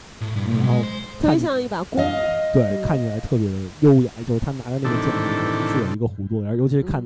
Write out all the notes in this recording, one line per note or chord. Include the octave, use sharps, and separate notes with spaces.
A2
G2
B1
G#3
C5
D#5 F5
A2 C3 D#3 E3 D4 A4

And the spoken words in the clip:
嗯。然后特别像一把弓。对，嗯。看起来特别的优雅，就是他拿着那个剑，那个是有一个弧度的，然后尤其是看嗯。